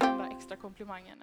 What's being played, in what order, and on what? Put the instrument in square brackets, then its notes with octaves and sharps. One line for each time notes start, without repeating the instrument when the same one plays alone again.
[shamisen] C4 F4 G4